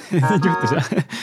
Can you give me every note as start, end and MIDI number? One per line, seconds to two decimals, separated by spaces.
0.22 0.35 63
0.22 0.35 70
0.22 0.35 73
0.22 0.35 79
0.42 0.74 54
0.42 0.74 70
0.42 0.74 73
0.42 0.74 87